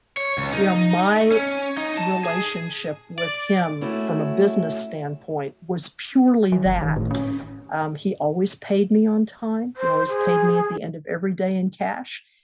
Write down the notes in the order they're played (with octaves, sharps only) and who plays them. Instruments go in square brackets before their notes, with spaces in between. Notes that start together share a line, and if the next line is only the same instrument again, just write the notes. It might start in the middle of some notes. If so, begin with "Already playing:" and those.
[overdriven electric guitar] C#5
C#2
D#4
C#4
D#4
A5
G#4
[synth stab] D5
[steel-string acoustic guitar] A3 C#4 E4 F#4
[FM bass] F#3
F#1
D#3
A2
C#4
[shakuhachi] C5
G#4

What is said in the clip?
you know, my relationship with him from a business standpoint was purely that. Um, he always paid me on time. He always paid me at the end of every day in cash.